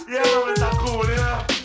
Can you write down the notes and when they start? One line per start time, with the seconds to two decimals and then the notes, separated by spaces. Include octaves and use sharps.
0.20 B4
0.47 G#4
0.67 A#4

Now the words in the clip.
Yeah, man, it's a cool, you know.